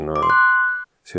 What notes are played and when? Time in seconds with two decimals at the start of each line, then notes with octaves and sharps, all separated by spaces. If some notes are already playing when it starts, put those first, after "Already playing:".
0.16 D6
0.23 C6
0.30 F#6